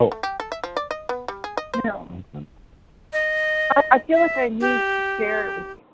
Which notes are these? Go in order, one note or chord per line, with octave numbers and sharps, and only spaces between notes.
A3
G4
A4
E5
F3
D5
D#5
B3
G3
G#4
D#5
C5
D#5
E5
G4